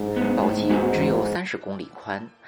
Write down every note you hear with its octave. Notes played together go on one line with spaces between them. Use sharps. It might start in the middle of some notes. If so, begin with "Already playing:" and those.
Already playing: G#2
G#3 B3
A2
G#3 B3 F#4
E2